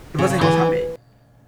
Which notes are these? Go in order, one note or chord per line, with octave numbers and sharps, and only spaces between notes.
C#3
C#3
E3